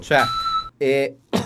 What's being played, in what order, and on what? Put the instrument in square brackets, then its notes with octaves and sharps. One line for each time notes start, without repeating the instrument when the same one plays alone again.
[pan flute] E6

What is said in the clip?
O sea, eh,